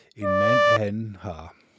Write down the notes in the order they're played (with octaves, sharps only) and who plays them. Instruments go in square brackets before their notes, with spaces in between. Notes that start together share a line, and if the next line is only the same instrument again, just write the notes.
[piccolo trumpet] D5